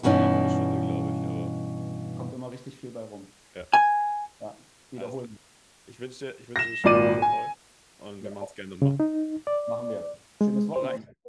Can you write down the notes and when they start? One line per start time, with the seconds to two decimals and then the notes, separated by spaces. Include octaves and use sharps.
0.03 G2 B2 E3 C#4 D#4
3.73 G#5
6.56 A#6 E7
6.84 G#1 A#2 F4 D5 D6 D#7
7.22 G#5
8.82 C#3
9.00 D#4
9.47 D5
10.41 G#3
10.76 C5